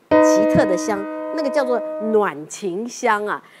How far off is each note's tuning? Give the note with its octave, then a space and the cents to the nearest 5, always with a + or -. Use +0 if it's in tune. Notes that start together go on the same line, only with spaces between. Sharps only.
D#4 +0 B4 +35